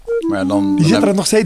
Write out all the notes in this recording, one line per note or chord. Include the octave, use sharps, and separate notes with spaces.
A#4
E4
C#4
D4
E4
D4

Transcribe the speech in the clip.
Maar ja, dan, Die dan zetten heb- dat nog steeds.